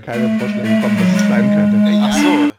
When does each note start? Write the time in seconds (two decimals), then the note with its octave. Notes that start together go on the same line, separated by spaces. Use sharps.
0.13 A3
0.39 G#3
0.63 A3
0.81 G#3
0.97 F#3
1.14 G#3
2.16 D4